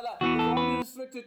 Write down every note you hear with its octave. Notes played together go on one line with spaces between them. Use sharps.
E2 E3 B3 F#4
A4
B4